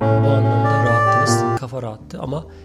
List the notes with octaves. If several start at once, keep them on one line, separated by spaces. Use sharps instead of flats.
A2 C#4
C#4
C#4
D5
D5
G4
A#2 G4